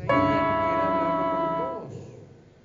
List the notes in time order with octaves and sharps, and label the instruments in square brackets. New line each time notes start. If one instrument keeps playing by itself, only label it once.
[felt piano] C#2 G2 C#5 [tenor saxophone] E4